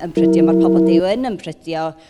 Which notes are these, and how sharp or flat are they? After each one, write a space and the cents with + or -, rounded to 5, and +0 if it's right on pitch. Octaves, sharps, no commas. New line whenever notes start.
F#3 +0 E4 +0 A#4 +0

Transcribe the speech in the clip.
ymprydio. Mae'r pobl dew yn ymprydio.